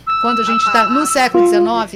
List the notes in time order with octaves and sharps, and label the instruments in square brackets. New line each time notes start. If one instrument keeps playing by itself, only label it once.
[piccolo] E6
[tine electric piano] F4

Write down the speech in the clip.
quando a gente está no século XIX, né?